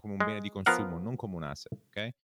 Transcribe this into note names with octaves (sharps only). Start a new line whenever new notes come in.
G#3
F3 B3 A#4 F5 F#5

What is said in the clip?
come un bene di consumo, non come un asset, ok?